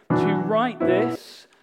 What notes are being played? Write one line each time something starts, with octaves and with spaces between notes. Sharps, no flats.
E3 D4 F#4
B2 B3 E4